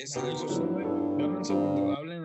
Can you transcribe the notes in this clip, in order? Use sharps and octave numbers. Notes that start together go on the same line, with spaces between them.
B2 B3 D#4 G4 A#4
G#2 F#3 B3 E4
G2
F#2
G2
B3 E4 A4 C#5
D3 G3 A#3 D4 G4
G2 G3 C4 F4 A#4